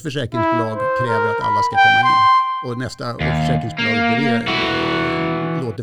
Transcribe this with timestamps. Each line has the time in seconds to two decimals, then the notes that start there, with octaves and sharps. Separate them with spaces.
0.34 E4
0.74 C5
1.07 A#4
1.41 B5
1.74 G5
2.04 C6
3.21 D#2
3.79 A#3
4.48 E3 F#4